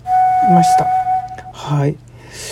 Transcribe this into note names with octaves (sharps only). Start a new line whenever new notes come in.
F#5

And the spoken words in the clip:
いました。はい。